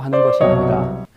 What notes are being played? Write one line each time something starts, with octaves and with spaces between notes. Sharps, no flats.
C5 D5
C2 B2 F#3 C#5 D#5